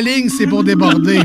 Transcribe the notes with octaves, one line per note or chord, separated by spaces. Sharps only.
C4
C#4
D#4
D#4
E4